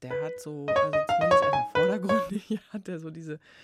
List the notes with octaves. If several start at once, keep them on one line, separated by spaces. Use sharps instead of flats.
B4
D#5
C#5
D#5
F5
D#5
C#5
C#5
G#5
B4
C#5